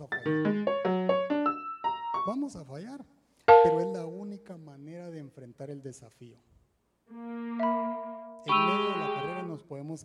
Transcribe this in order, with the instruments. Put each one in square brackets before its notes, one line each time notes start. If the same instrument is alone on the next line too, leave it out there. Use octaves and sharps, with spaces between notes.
[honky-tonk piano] A6
D#3
G#3
C#5
F#3
C#5
D4
E6
A#5
C#6
[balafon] A#4 F5 A5
[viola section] A#3
[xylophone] E5 B5
[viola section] G#3 [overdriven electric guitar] G4 [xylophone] B5 E6 [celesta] C#6 D#7 F7